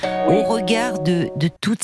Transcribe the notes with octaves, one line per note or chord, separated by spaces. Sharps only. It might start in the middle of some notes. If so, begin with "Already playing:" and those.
F#3 D#4 C#5